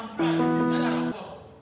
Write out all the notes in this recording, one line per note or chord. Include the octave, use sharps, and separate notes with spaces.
E3
B3
B3